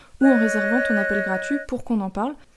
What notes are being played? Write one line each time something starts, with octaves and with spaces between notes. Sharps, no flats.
C#5 D#5 F#6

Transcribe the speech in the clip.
ou en réservant ton appel gratuit pour qu'on en parle.